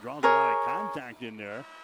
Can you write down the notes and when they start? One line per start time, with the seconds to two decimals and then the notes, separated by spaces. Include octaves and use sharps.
0.23 G#4 A#4 C#5